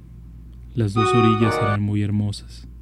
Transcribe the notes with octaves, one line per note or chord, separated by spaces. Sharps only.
F#4 D#6
B1 A#2 D#3 D5 F#5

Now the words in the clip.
Las dos orillas eran muy hermosas,